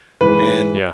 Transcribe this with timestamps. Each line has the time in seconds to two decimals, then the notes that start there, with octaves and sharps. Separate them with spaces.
0.21 G#2 E3 B4